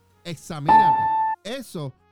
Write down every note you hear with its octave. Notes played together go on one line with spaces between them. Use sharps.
A5